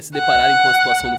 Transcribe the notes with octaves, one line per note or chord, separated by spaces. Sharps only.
F#5